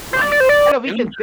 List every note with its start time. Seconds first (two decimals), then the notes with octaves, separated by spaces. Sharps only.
0.13 C5
0.22 D5
0.32 D5
0.40 C5
0.49 D5